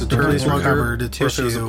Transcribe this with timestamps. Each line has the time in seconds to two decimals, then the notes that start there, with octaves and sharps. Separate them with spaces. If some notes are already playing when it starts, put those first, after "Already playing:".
0.13 A#2
0.22 D#3
0.31 F#2
0.39 C3
0.48 F2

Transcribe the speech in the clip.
a turf recovered a tissue,